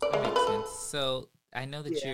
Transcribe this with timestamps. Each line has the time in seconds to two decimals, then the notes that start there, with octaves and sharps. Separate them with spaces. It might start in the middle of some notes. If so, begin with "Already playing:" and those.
0.02 D5
0.13 G#3
0.25 F4
0.36 B4
0.47 A4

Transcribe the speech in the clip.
That makes sense. So I know that Yeah.